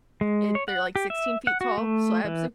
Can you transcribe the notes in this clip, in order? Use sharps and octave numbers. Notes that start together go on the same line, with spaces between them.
G#3
C#5
F#5
G4
E5
F#5
F#4
A3
E3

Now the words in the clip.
it they're like 16 feet tall slabs of